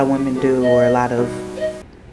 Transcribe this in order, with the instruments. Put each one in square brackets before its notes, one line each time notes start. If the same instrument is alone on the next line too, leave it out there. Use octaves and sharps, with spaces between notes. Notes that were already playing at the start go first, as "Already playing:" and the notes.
Already playing: [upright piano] F#3 A3 C4 D#4
[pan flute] G4
[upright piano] B2 A3 C4 F#4 [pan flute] G4
[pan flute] D#5
[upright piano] B2 G3 D#4 F#4
[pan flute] C5
D#5